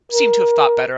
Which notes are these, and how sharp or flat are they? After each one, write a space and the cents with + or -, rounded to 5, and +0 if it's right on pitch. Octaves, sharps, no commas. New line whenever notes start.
A#4 +20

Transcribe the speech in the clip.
seemed to have thought better